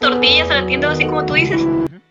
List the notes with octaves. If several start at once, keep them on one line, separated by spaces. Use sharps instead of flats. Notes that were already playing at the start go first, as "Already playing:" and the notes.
B3 A4
G#4
A4
E2
F#3
D#3
A3 F#4
C#2
E3 E4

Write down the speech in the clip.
tortillas a la tienda, así como tú dices,